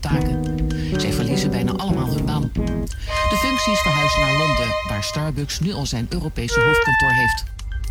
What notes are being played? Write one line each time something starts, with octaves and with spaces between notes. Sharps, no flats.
D#2 D#3 B3
D3 F#3
F#3 G3 B3 C#4
G1 D2 E3 F#3
D#1 A1 D2 D#3
A#1 E2 G#3
D#5 C6
A#4
A5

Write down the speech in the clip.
taken. Zij verliezen bijna allemaal hun baan. De functies verhuizen naar Londen, waar Starbucks nu al zijn Europese hoofdkantoor heeft.